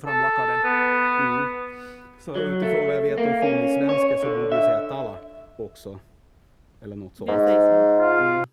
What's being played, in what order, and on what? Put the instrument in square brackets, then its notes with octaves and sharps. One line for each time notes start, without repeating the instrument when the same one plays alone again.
[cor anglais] A4
B3
[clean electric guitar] F#3
A3
A#3
C#4
C#5
D3
E5
[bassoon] G#2
[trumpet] F4